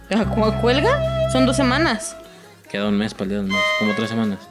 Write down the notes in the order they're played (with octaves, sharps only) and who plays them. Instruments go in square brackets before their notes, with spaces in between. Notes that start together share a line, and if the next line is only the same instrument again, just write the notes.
[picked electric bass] C2 C3 G3 [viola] E5
[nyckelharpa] D#5 C6
C#5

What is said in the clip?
Ah, ¿Cómo cuelga? Son dos semanas. Queda un mes para el día de los Muertos. Como tres semanas.